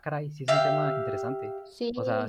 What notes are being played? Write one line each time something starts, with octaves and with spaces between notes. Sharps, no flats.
G4 E5 F5